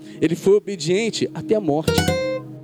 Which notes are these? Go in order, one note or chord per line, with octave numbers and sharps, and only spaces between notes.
A#4
F#5
C5